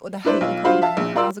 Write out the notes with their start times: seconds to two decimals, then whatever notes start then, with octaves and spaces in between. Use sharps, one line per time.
0.25 D4 E4 B4 C5 D5
0.41 B1 F4
0.64 D4 F4 F#4 C5 F5 B5
0.82 E5 F5 A5
0.97 A#1
1.16 F4 A#4 D5 C6 E6